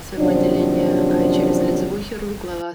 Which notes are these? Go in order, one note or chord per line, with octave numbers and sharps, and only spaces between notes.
D#2 C3 F3 F#3 C#4 D4